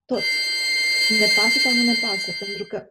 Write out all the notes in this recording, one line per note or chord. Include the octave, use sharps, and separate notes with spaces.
G6 C7